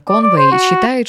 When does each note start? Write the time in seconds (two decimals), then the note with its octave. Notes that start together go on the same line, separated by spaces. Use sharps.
0.09 D5
0.23 D5
0.37 C5
0.52 F#4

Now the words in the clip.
Конвей считает,